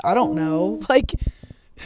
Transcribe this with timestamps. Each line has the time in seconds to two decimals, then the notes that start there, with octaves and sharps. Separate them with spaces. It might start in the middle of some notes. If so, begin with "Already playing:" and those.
0.04 F5
0.13 B4
0.22 D#4